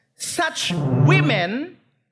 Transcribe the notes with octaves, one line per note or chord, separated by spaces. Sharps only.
F3
D3
C3
B2
D3